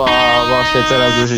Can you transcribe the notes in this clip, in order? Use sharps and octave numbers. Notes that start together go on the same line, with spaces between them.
D#4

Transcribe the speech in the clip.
a vlastne teraz už